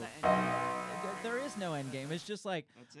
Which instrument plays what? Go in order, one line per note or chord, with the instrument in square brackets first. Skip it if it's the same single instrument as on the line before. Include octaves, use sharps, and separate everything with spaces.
[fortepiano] B1 D#5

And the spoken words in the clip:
the end game there? Uh, th- There is no end game. It's just like, it.